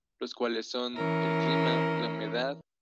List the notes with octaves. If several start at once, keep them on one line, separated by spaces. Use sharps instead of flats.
E3 C#4 A#4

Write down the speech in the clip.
los cuales son el clima, la humedad,